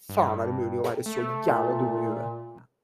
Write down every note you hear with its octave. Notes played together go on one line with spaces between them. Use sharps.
G2
A3
A#2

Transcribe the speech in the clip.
Faen er det mulig å være så jævla dum i huet?